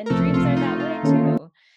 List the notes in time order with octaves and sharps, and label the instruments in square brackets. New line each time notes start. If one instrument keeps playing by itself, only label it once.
[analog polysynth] A#4
[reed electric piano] C2 C3 F3 C4 [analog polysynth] A3 A4
[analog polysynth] F4
D#4
F4
[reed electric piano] D#3 A#3 C#4 A4